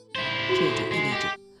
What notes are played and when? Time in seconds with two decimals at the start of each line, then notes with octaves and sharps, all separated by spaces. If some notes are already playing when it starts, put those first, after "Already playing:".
0.15 E4 C5
0.49 F#4
0.70 A4
0.92 G#3
1.12 G4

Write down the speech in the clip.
这也就意味着，